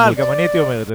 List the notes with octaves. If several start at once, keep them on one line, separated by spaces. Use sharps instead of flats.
D5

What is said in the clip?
הקהל, גם אני הייתי אומר את זה.